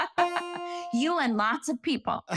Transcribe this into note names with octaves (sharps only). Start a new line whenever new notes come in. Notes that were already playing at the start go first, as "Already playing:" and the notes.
F4